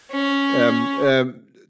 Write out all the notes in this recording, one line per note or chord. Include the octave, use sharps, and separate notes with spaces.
C#4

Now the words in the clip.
Um, um,